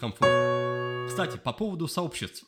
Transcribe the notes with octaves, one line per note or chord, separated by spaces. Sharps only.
B2 C#5